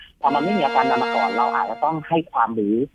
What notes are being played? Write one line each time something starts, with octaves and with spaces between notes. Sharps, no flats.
A#3 F5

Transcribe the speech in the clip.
พอมันไม่มีอาการนำมาก่อน เราอาจจะต้องให้ความรู้